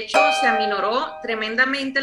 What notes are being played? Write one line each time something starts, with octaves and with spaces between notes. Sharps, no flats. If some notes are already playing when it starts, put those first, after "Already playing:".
D#5 G5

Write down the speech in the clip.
hecho, se aminoró tremendamente